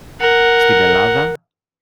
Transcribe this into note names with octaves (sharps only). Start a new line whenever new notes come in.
A#4 F#5